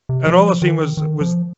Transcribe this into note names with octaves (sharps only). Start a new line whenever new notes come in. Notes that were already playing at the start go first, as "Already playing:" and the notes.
C3
F3
D#3
D#3
F3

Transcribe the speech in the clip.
And all I seen was was